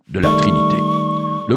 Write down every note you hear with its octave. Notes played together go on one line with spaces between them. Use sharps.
D#3 G3 A3 C#6